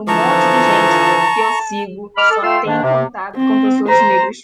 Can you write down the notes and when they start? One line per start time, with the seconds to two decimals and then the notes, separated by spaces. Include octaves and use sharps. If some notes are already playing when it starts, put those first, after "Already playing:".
0.08 D3 E3 F3 A5 A#5 C#6
2.17 G#3 B5 D6 F6
2.31 A4
2.43 A3 F4 F5 G5 C6 E6
2.66 G#2 D#3 A#3 D4
2.83 C3
3.36 C4
3.89 C5 A#5